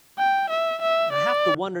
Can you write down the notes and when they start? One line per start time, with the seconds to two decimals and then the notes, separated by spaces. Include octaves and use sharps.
0.18 G5
0.50 E5
0.82 E5
1.13 D5